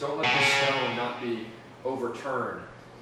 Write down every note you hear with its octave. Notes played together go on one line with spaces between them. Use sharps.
B2
C#3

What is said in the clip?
Don't let this stone not be overturned.